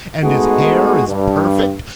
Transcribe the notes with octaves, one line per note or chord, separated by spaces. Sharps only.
G#3 A3 B3 D#4 F#4 G#4
G2